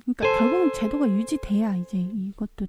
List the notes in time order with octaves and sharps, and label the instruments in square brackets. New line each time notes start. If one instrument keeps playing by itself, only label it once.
[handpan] A4 [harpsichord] C5 G#5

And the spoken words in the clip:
그러니까 결국은 제도가 유지돼야 이제 이것도